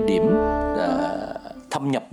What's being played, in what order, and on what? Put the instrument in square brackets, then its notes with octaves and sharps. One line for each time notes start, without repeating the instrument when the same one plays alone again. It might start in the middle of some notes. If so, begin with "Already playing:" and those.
Already playing: [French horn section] A3
[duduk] D4
C4
D4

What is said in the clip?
điểm uh, thâm nhập